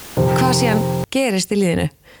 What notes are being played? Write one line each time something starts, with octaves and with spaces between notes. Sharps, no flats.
F2 C3 D#3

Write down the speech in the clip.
hvað síðan gerist í líðinu